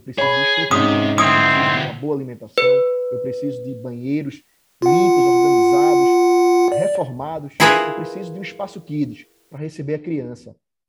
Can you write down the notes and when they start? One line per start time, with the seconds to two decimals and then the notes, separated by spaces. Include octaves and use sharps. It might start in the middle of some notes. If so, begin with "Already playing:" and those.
0.18 G#4 C#5 B5
0.71 G#2 C3 C#4 D#4 D#6
1.18 D3 C4 E4 D#6
2.58 B4
4.82 F4 F#5
6.72 D5
7.60 E4 F4 G#4 A#4 B4